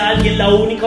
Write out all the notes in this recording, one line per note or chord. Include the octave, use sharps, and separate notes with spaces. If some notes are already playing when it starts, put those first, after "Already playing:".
A#1 A#2 F3 G#3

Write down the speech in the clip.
a alguien, la única